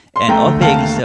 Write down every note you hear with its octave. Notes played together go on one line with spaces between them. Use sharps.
C6
A3 G5 A#5
D3
D#2 F5 A5